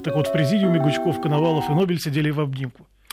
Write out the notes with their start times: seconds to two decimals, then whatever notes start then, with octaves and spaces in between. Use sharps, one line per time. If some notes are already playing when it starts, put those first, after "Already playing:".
Already playing: C#4 F#4
0.08 C#5
0.26 E5
0.63 B3 E4 G4 E5
0.80 G5
0.98 G5
1.34 A#5
1.44 G5
1.52 F#5
1.61 G5